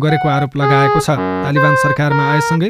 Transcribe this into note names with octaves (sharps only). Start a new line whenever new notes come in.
F#5
G#4
F#2
C5
A#4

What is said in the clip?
गरेको आरोप लगाएको छ। तालिबान सरकारमा आएसँगै